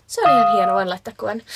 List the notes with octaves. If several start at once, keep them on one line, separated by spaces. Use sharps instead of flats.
F5 D#6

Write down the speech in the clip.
se on ihan hieno, voin laittaa kuvan.